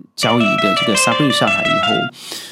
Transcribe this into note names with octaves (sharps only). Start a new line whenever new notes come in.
D5
E5
E5
D5
C5
D5
D5
E5
E5
F5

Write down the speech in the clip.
交椅的这个 Sabri 上台以后，